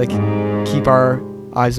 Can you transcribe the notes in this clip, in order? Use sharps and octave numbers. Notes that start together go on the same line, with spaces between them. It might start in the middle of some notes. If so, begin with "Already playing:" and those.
Already playing: F2 C3 G3
G#2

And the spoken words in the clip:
like keep our eyes